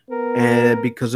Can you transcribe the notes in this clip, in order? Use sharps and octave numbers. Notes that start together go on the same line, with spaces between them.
B3 A#4